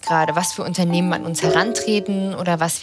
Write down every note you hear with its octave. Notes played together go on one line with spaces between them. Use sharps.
A5 C6
D#4 G5
F#4 G#4 A4 C#5 E5 F5